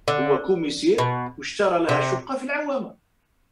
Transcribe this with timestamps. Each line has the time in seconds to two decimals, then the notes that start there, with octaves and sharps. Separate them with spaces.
0.08 D3
0.98 B2
1.89 C3